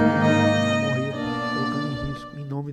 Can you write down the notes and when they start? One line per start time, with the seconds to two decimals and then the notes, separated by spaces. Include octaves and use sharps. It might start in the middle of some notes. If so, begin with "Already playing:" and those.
Already playing: G#2 D#3 A#3 D#4
0.21 D#5
1.14 B2 A#3 D4 D5